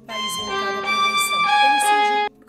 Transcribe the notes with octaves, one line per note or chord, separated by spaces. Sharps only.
C6
G4
D6
G#5
G#4